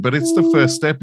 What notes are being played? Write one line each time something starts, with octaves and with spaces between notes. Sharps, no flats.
E4